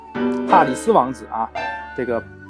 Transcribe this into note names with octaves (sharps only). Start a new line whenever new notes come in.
B2 G3
C#4 D#4 A4 B4 C5 D#5
F5 G5 A5